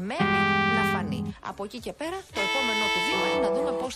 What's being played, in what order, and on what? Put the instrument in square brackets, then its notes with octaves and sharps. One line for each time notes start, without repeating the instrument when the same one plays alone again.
[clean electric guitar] E2 G2 G#3 [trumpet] G4
[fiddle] E4 A4
[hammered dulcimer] E3 F#3 G3